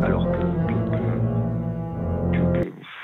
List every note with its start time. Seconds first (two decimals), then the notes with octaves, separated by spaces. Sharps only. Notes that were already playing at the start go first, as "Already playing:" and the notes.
Already playing: F1 E2 C3
0.23 F3
0.56 A#1 A2 E3
0.90 E3
1.23 E3
1.91 F1 E2 C3
2.24 F3